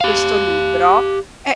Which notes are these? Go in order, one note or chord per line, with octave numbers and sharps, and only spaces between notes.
G4 F5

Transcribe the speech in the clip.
questo libro Eh,